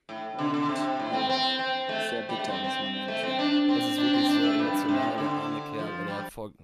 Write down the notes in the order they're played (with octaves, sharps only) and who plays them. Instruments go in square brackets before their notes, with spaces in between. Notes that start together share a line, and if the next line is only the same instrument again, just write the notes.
[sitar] A2
D3
D3
C3
C3
A2
C4
C4
C4
A3
G3
A3
C4
C4
A3
C4
D4
C4
D4
C4
D4
A3
G2
G2
C3
A2
D3
F3
G3